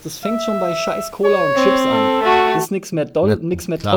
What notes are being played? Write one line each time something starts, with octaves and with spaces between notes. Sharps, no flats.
E5
C#5
C4
A4
A3 F#4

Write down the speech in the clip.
Das fängt schon bei Scheiß Cola und Chips an. Das ist nichts mehr, doll, ja, nix mehr klar.